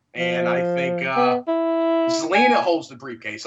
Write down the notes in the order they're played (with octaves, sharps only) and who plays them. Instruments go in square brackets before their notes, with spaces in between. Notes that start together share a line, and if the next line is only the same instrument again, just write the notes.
[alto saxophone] F3
B3
E4
G#5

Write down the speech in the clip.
and I think uh, Zelina holds the briefcase.